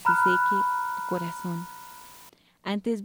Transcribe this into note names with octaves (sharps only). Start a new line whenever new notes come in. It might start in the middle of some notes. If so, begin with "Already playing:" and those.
A#5 B5 F6 F#6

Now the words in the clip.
se seque tu corazón. Antes